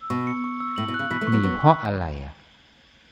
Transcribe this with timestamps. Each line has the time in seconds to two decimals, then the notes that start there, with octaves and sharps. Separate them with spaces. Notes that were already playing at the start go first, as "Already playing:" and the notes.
Already playing: E6
0.10 B2 C#6
0.27 C#7
0.44 C#6
0.60 E6
0.76 A2 F#7
0.88 B2
0.94 F#6
0.99 C#3
1.10 B2 E3 B6
1.21 E3 A3
1.27 C#6
1.32 F#3 B3
1.43 F#3 B3 C#6
1.60 C#6